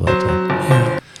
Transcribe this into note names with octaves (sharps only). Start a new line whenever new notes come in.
F#3 C5
F#3
G1
G1 C5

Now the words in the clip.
weiter. ja,